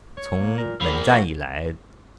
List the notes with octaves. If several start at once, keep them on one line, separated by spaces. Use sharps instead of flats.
C#5
A#3
A#2 A#4
E2 F3 A#3 B5
A3 F#4